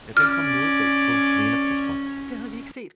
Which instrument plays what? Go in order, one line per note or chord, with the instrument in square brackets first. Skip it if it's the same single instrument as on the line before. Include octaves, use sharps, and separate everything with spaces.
[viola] C#4 [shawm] D5 [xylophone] F6